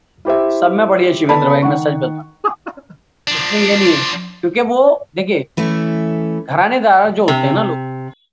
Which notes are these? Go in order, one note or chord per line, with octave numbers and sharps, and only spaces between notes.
E4 G4 C5 E5
B3 A4 D5 A5 B5
D#3 F#5 C#6
F3 D4
E3 A3 C#4 E4
C3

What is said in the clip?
सब में बढ़िया शिवेंद्र भाई मैं सच बता इसमें ये नहीं है क्योंकि वो देखिए घरानेदार जो होते हैं ना लोग